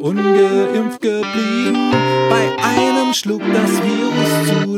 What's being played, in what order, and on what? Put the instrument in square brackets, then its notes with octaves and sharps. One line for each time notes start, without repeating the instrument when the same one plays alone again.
[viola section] G4
B3
[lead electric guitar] G3
G4
[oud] C3 [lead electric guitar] A#4
[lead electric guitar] A2
[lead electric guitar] D#4 [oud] F#4
[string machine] G3 A#3 D4 E4 F4 G4
A#4 A#5
D#3 A4 D#5 B5 F#6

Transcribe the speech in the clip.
ungeimpft geblieben. Bei einem schlug das Virus zu,